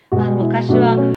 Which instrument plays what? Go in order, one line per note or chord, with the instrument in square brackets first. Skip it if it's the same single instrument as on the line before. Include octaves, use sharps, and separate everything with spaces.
[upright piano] B2 G#3 F#4
E4
B2 F#3 A3 D4
C#4